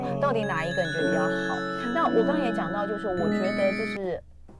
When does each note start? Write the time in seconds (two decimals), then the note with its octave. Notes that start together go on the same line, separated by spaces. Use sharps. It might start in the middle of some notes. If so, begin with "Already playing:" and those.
Already playing: C#3 F#3 C#4 G#4 C#5
0.43 G#6
0.57 A6
0.71 G#6
0.85 F#6
0.98 F#3 C#4 E4 A4 C#5 F#6
1.13 A6
1.25 A6
1.39 G#6
1.54 E6
1.80 G#6
2.08 F#3 C#4 E4
3.17 B2 G#3 D4 G#4 A6
3.32 B6
3.44 A6 C#7
3.58 B6 D7
3.72 A6 C#7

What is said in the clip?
对到底哪一个你觉得比较好？嗯、那我刚刚也讲到，就是我觉得就是。